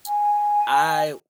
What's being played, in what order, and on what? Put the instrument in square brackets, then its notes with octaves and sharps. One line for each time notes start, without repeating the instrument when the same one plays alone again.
[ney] G#5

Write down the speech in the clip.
I